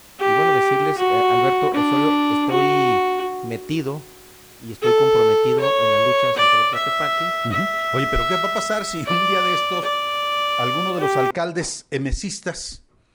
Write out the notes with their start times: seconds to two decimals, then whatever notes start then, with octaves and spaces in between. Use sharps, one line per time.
0.20 G4
0.97 F#4
1.74 D4
2.51 F#4
4.82 A4
5.60 C#5
6.37 D5
6.75 E5
7.52 E5
9.07 D5
9.84 D5
11.00 G4